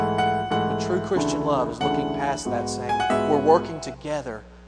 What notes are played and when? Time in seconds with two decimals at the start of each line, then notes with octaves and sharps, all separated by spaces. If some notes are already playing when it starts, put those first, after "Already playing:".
Already playing: G#2 E3 A3 F#5
0.18 F#5
0.51 G#2 E3 A3 F#5
1.15 D2 C#3 E3 A3 D4
1.80 D2 C#3 E3 A3 D4 F#5
2.45 G#2 G#3 B3 F#4
2.89 G#5
3.00 F#5
3.10 G#2 G#3 B3 F#4 E5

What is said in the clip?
But true Christian love is looking past that, saying, we're working together